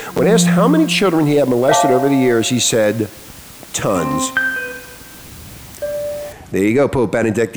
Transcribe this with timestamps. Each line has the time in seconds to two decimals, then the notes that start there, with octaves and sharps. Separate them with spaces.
0.10 F3
1.68 C#5 E5 F5 G#5 A5 D6
3.96 C4
4.37 G6
4.56 B4
5.82 D5